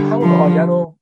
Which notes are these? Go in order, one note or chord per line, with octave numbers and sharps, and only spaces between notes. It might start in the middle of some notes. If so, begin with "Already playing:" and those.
Already playing: D3 G3
F3